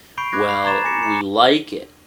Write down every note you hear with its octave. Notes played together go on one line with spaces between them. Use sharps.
B5 C#6 G6 C7 D7
B5 D6 F#6 G#6 A#6
B5 C7 F7
A#5 D6 G#6 A6 E7
G#5 A#5 D6 A#6 C#7 E7
D6 C#7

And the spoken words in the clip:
"Well, we like it,